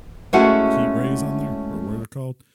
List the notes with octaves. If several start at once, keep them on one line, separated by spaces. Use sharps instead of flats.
G#3 A3 C#4 E4 F#4 F#5